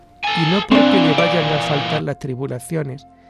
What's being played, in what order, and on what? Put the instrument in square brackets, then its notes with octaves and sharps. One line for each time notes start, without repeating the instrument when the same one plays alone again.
[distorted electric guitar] A4 G#5
[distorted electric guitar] A#2 E3 [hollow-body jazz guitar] C4 D4
[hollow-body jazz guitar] D5